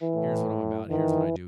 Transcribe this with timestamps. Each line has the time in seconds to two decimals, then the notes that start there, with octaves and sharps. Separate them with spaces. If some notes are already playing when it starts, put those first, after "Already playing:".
Already playing: E3
0.15 A2
0.89 D#3 E3